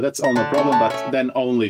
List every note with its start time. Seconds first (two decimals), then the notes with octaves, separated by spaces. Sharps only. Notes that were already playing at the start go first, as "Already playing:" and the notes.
0.24 A#5
0.36 D3 A5
0.54 A3 C#4
0.72 D3 A5
0.90 A3 C#4 E5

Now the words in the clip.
that's all no problem. But then only